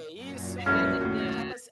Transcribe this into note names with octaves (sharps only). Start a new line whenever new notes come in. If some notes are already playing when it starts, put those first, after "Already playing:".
F#2 A#2 F#3
A#1 G2 C#4 E4 F#4 A#4
D#2 A2 F#4